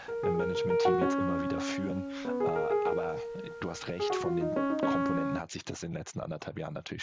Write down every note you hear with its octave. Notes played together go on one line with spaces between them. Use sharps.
A#4
G#4
G#4
A#4
A#4
A#4
F#4
C#4
B3
G#4
A#4
G#4
A#4
G#4
F#4
F4
D#4
C#4
D#4
C#4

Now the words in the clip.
im Management-Team jetzt immer wieder führen. Äh, aber du hast recht, von den Komponenten hat sich das in den letzten anderthalb Jahren natürlich